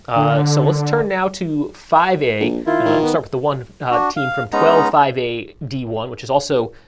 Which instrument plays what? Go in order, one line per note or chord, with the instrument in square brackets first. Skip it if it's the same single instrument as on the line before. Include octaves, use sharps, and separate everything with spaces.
[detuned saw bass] D3
[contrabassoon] A#1
[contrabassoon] D#3 [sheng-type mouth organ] E4 F4
[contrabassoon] D#3
[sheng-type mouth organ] B3
[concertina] D4 F#4
F5
G#3 B3 C#4 D#4 A#5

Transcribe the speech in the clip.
Uh, so let's turn now to 5A. Uh, we'll start with the one uh, team from 12 5A D1, which is also